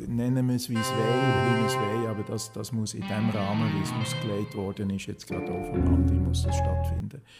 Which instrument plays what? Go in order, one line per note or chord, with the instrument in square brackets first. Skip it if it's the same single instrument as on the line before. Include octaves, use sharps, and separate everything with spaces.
[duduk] C3 [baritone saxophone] C4
[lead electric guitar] G3
F#3
A3
D#3
B2
C5
[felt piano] D3 F3 D7
[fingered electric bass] E1 E2 C4 [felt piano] C#4 F#4
[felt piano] C#5 G#5